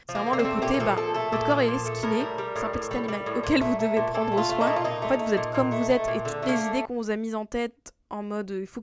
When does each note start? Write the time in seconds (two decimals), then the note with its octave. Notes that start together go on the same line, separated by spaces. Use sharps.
0.09 F3
0.15 A#3
0.26 D3
0.33 A#3
0.39 C4
0.45 A3
0.62 A#2 G4
0.74 A#4
0.79 F3 A4
0.97 A#2 A4
1.14 A3 A4
1.32 A#2 A4
1.50 F3
1.68 A#2
1.86 A3
2.03 A2 A#4
2.20 G3
2.38 G3
2.56 A2
2.73 A2
2.91 G3
3.08 G3
3.26 A2
3.43 A#2
3.61 A3
3.79 A3
3.97 A#2
4.14 A#2 A4
4.32 A3
4.37 F4
4.49 A3
4.61 D#4
4.67 A#2
4.76 F4
4.84 A#2 D#4
5.02 A3
5.19 A3
5.37 A#2
5.54 A#2
5.72 A3
5.90 A3
6.08 A#2
6.25 D3
6.42 A3
6.49 A#3
6.60 A3